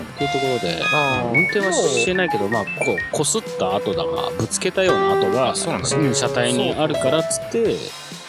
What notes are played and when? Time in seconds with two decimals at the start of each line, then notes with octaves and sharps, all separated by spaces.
0.18 F5
0.82 D#6 G#6
1.35 C#7
1.49 A6
1.63 A#6
1.84 G#4
1.97 E7
2.15 A6
2.28 G#5
2.40 F#4
2.52 A#6
2.67 E7
2.81 D7
2.98 A#6
3.42 B4
4.89 G4
5.91 C#3
6.94 E5